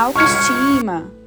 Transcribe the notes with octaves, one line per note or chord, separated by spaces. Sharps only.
C#6 F6 G#6 C#7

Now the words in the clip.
autoestima,